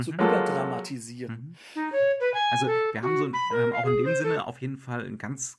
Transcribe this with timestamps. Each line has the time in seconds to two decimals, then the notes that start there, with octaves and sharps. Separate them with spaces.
0.19 F#3 G#3 A#3 F4 A4
1.76 D#4
1.92 C#5
2.20 B4
2.34 G#5
2.67 A4
3.03 F#4
3.33 B5
3.52 A#4
3.73 F5
3.85 G#4
4.05 C5
4.24 A4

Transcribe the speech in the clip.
zu überdramatisieren. Mhm. Also wir haben so, wir haben auch in dem Sinne auf jeden Fall ein ganz